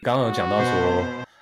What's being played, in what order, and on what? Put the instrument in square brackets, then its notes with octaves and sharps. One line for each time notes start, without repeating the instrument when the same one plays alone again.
[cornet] F#4
[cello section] B2 C5